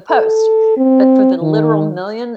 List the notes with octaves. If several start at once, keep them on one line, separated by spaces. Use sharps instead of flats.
A4
C4
D#3